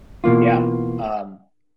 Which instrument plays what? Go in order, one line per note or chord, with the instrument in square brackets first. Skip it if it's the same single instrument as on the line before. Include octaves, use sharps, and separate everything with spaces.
[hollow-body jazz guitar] B2 E3 A#3 F4